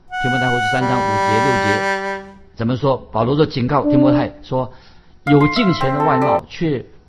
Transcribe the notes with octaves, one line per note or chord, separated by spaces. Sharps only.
F#5
G3
D4
F5
C6
E5
C4
A4
G3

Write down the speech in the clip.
提摩太后书三章五节六节怎么说？保罗的警告提摩太说：有敬钱的外貌，却